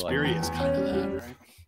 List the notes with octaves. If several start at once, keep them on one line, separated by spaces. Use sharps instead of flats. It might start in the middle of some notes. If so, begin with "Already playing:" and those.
E2
E2
E2
C#4
G3
G3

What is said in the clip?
suspiria is kind of that right